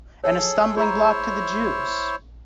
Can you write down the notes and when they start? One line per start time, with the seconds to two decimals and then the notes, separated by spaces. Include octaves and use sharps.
0.24 G#4 A4 C#5
0.77 E4 G#4 C5 C#5 A#5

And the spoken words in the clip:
and a stumbling block to the Jews.